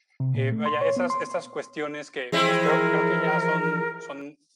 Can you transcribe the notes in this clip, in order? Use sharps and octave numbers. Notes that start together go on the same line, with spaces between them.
C3
A#2
A3
C6
C#5
B3
C6
E3 F3 G#3 C4 E4 G#4
A#4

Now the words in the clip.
Eh, vaya, esas, estas cuestiones que pues creo, creo que ya son, son,